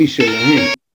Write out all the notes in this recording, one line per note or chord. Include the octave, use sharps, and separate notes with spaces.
A4
A#4
C#5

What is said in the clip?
משלהם,